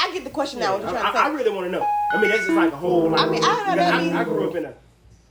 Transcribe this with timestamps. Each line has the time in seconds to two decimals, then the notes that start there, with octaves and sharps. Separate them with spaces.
1.81 G#5
2.10 F#6
2.25 C#7
2.49 E4
2.84 D#3 E3 A3 G4 A#4 B4
3.66 F3 C#4 E4
4.26 D3 E3 G#3 D#4 A#4 B4